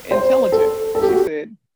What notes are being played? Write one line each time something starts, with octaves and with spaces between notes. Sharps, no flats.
C5
A4
A4
G4
F#4